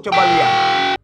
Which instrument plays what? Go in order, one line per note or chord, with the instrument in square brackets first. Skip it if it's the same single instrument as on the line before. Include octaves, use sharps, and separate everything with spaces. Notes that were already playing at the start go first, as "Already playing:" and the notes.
[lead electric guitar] F#4 G5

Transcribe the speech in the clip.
Coba lihat.